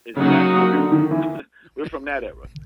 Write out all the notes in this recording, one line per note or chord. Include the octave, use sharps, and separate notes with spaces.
C#3 F#3 A#3 D#4 F#4
D3
D#3
E3